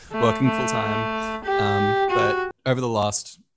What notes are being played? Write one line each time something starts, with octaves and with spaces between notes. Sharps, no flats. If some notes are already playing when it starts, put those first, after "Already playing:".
A3
A3
G4
F#4